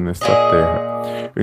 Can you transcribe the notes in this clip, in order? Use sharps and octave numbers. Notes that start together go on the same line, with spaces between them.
A#2 G#4 D#5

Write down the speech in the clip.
nesta terra. Eu